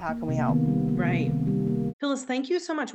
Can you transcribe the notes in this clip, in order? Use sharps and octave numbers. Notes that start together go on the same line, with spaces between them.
A#3
C3
A#3
D#3 B3
G3
A#3
C3
D#3
G3
A#3